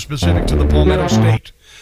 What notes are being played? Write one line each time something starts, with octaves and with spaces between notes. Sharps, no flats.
F2
D#1
D2
D2
F#3
F3
A2